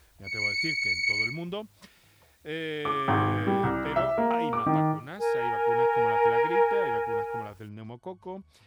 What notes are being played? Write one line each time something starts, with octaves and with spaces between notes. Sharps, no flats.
C#7
D6
G#1
G3
C2
E5
A#3
D6
D#3
A#4 G#5